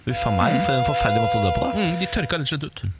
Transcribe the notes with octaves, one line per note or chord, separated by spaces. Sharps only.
B4 F5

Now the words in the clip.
Uff a meg, for en forferdelig måte å dø på, da. Mm, de tørka rett og slett ut.